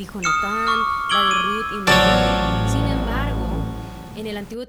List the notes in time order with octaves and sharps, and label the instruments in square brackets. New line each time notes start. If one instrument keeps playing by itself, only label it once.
[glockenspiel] D#6 F6 C#7 E7
C#6 D6 F6
D6 E6 G#6 D7 F#7 G7
D6 D#7
[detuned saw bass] A1 [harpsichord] F3 F#3 C#5 [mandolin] D5 E6